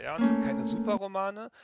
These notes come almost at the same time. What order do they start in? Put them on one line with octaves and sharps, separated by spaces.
A#3 C#4 A3